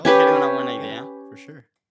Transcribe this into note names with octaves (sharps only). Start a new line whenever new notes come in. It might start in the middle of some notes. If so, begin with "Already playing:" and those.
C#4 G4 B4 C#5